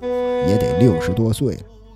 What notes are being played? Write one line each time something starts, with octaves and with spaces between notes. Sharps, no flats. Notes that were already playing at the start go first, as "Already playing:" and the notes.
B3